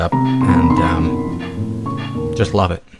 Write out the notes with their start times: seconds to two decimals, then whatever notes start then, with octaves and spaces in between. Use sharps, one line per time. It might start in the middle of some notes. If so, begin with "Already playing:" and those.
0.12 C3 A#5
0.41 E2 C6
0.49 B5
0.56 A#5
0.63 B5
0.70 D#3 C6
0.77 B5
0.84 C6
0.99 F#2
1.27 F3
1.57 A2
1.85 C#3 C#6
2.15 D#2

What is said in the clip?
up and um, just love it,